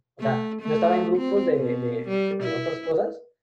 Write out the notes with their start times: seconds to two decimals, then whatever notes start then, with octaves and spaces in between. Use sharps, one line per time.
0.20 A3
0.62 A3
1.18 C4
1.56 B2
2.08 G3
2.43 E4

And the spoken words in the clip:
O sea, yo estaba en grupos de, de, de, otras cosas